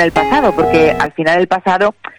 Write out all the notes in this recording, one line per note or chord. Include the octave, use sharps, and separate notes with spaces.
C#4 G#4
F2 B2 A#4 E5 F#5